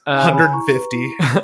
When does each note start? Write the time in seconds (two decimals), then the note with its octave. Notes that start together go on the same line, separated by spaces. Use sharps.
0.12 D#4 G#5
0.33 G#4 C#5 G#5 B5
0.53 E4 A#5 C#6
0.74 B4
0.93 E4